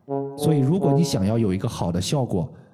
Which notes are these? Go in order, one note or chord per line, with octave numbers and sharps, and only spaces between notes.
C#3
D3
C#3